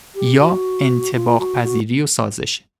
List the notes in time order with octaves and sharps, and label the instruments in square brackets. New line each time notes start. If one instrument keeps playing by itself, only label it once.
[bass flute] G4
F#4
F4
F#4
F#4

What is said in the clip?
یا انتباق پذیری و سازشه.